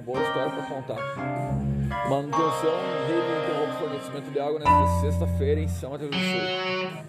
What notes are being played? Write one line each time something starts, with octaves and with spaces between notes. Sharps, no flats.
C4 C#4 A#4 D#5 G5 D6 F6
C#5 C#6 F6 G#6
C3 G3 D4 G#4 F5
C#2
D5 F5 B5 G#6
A#3 C4 D4 A4 D#5 G#5 A#5 C#6
F2 D4 B5
F#3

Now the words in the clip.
boa história pra contar. Manutenção em rede interrompe o fornecimento de água nesta sexta-feira em São Mateus do Sul.